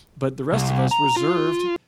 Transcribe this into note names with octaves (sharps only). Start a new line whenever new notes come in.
C2
A#5
F4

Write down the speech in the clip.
but the rest of us reserved